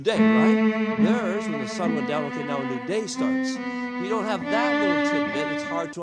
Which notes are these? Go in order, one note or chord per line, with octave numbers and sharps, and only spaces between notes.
A3
A3
B3
C4
B3
D4
D4